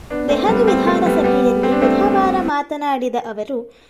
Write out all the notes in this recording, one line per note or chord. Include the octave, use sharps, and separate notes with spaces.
B3 D4
A3 C4
G3 B3
A3 C4
A3 C4
G3 B3
G3 B3
C4
D4
A3 C4